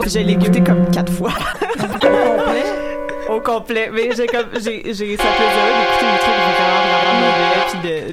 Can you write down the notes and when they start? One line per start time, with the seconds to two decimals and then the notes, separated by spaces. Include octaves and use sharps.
0.11 F3 F#3
2.03 D4 B4 C#5
5.19 F4 G4 C5 C#5 F#5 G#5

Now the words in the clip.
je l'ai écouté comme quatre fois Au complet? au complet. Mais j'ai comme j'ai j'ai ce plaisir-là d'écouter des trucs vraiment vraiment mauvais puis de,